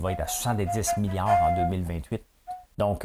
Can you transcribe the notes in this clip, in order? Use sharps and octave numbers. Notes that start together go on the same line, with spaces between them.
F5
F#5
F#5
F5
F5
E5
F5
F#5